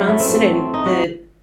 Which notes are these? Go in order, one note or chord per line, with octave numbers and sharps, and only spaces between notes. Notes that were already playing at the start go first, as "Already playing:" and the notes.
Already playing: F#3 C#4 E4
A3
C4
C4
D#4
F#4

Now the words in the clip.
answering the